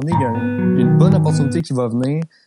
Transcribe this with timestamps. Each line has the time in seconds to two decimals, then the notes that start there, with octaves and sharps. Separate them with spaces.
0.12 G#2 A#5
0.35 B3
0.58 F#3
0.82 D#3
1.05 G#2
1.28 B3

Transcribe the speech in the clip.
donné, il y a une bonne opportunité qui va venir.